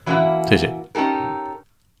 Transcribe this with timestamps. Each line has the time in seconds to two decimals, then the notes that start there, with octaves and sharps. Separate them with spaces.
0.06 E3 F#3 A#3 C#4 E4 F#4
0.95 C#4 D#4 G4 A4 A#4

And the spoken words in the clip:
Sí, sí.